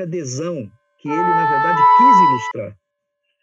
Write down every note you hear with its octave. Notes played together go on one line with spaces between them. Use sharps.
A4
B5